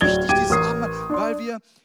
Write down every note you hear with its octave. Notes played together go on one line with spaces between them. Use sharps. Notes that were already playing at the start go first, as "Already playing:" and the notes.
D1 F#3 D5 G#6 A6 G7
D1 G4 G5 D6 G#6 D#7
A1 A#4 D#6 C7
D4 C6